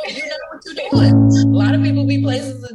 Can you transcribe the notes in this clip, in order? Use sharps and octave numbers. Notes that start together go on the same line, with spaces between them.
A2 C#4